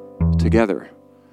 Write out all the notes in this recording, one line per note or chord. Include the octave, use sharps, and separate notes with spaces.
E2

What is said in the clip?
together